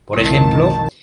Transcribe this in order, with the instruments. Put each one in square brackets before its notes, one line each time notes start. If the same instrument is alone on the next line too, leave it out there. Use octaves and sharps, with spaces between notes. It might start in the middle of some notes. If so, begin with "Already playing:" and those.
[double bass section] B1 D#3 [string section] F2 A5 [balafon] G#3 E4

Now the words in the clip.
Por ejemplo,